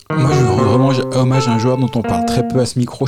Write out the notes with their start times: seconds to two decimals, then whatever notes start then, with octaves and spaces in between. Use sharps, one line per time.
0.10 D#3
0.31 F#4
0.58 C3
1.34 A4
2.04 A#3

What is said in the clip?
Moi, je veux rendre vraiment hommage à un joueur dont on parle très peu à ce micro.